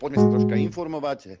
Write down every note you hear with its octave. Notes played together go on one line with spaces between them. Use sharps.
A2 G#3 F#4